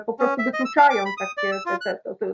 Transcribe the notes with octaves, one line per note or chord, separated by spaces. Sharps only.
C#4
E5
D#5
E6
F5
D6
B5
D#6
D5
E6
F4
F#6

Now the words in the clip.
po prostu wykluczają takie, te, te,